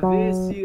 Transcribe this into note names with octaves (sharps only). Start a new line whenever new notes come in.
F#3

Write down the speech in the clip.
ver se